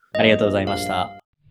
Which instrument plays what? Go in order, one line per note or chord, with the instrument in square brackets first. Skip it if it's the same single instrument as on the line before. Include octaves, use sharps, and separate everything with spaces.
[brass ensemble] A#1 G2 [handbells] D#5
[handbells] F5